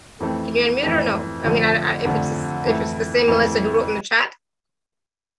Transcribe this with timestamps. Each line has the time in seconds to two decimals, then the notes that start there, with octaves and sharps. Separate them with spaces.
0.20 F2 E3 A3 C4
0.83 F2 E3 A3 C4
1.44 F2 D3 F3 A3
2.05 F2 D3 F3 A3
2.66 F2 E3 A3 E4
3.28 F2 E3 A3 E4